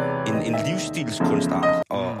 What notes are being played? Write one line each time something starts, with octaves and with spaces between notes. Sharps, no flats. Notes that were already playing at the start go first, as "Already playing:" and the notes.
Already playing: E1 E2 C3 E3 B4 C#5 D5
E1 D#2 D#3 D#5
E5
F1 E2 C#3 F3
D#5